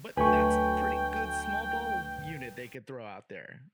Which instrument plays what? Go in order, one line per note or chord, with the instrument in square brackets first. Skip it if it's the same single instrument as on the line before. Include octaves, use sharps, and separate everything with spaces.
[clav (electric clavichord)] D2 F#3 A3 [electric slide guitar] B4 [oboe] G5 [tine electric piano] G#5 C#6